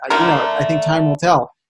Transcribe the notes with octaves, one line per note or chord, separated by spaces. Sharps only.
D3 A3 A#4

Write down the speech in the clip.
I, you know, I think time will tell.